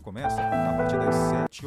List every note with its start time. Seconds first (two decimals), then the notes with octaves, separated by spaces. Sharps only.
0.24 A2 G5
0.38 G5
0.52 E3 B3 E5
0.66 E5
0.79 A2 B4
0.93 G4
1.07 E3 B3 A4